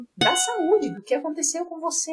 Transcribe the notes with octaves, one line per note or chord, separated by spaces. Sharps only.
F#5